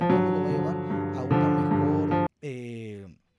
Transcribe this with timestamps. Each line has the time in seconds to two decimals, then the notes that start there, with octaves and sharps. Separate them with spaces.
0.01 F3
0.10 G2 F#3
0.50 D3 F3
0.90 G2
1.31 D3 F3
1.71 G2
2.11 F3